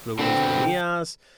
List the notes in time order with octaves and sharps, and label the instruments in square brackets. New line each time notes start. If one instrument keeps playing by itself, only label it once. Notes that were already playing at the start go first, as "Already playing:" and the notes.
[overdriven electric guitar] B2 C4 [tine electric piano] D3 [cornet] G5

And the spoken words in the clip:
προηγούμενης ταινίας.